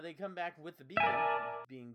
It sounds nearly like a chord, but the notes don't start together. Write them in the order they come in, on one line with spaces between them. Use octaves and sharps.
E5 G#5 A#4 D5 A5